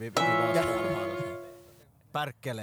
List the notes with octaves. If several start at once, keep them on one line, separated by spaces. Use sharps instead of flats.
D#3 E3 F4 C#5 E5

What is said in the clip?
Vi, vi bara svär och har oss här. Perkele.